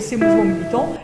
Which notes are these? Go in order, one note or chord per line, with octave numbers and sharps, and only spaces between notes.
E4